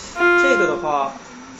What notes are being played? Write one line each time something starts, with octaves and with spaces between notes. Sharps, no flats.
F4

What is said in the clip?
这个的话，